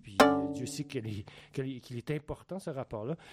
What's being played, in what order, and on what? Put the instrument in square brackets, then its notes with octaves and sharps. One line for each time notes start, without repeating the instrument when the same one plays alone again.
[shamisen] D3 C#4 D5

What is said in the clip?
Puis euh, Dieu sait qu'il est qu'il est important ce rapport-là.